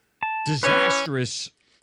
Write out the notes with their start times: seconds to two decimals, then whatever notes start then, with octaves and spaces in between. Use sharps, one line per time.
0.23 A5
0.63 E3 C#4 B4